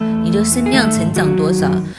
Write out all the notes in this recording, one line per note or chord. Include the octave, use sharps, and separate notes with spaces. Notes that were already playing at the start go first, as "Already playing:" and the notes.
Already playing: E3 A3 A4
E2
E2
E3
G#4
D#3 A3 A4
G#2
D#3 F#3 F#4
D#3
F#2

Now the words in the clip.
你的身量成长多少，